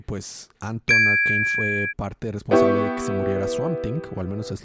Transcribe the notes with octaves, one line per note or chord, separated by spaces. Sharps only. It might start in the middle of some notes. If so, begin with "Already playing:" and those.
G#6 D7
B3 E4 G4 C#6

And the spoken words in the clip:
pues Anton Arcane fue parte responsable de que se muriera Swamp Thing, o al menos es